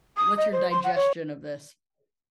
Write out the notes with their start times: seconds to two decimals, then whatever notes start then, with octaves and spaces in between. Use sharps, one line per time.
0.17 D#6
0.37 D#5
0.52 C5
0.71 C6
0.84 F#5
0.96 C#5